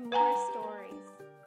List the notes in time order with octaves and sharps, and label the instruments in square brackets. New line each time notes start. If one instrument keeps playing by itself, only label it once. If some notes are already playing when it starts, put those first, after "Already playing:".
[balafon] B4 F#5 G#5 A#5